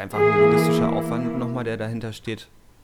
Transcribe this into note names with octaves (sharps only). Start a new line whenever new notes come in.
E3 A#3 E4 G#4